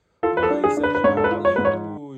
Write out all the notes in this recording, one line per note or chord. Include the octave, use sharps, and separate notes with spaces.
F4 A4
B4
A4
D4
G#4
D4
B4
B4
G#2 C#5
A4
B4
F4
C#5
G#2 B4
C#5